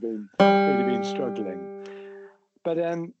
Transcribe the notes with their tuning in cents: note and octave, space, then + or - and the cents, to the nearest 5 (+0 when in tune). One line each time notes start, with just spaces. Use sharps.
G3 +15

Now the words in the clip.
been he'd have been struggling. But um,